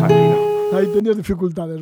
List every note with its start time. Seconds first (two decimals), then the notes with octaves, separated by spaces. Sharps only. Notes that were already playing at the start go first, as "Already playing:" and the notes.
Already playing: C3 E3 A3
0.09 G#4